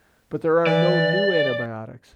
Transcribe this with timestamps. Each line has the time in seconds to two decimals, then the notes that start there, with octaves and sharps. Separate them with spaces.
0.67 E3 D5